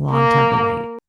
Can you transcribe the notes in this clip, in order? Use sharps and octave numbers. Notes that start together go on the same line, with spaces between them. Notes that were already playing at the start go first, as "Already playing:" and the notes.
A#3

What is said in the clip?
a long time to wait